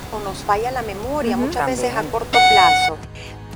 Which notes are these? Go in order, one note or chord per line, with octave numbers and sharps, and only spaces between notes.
F#5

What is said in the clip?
O nos falla la memoria, muchas veces a corto plazo.